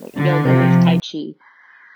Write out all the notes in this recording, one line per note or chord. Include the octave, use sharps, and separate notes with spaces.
D3
C3 F3